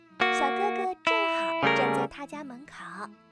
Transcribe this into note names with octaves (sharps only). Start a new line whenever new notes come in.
A#3 F#4
E4
C#3 G3 A3 G#4 A#4